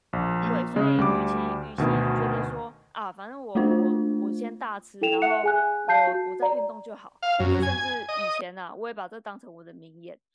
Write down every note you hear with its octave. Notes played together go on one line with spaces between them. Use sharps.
A#1
C#3 G#3
D2 G3 D6
D2 B2 D#3
A3 A#3 D4 F4 C5
E4 A4 G5 E7 F7
E5 F#5 F#6 C#7
G#4 G#5 F#6
F5 A5 G6 C7
F#4
D5 A#5
F5
F#2
G#5
D#5